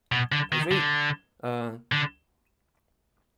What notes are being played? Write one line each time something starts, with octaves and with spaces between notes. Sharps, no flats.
B2
D3
D#3
D3
D3